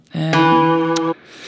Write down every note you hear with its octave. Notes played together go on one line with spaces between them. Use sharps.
E3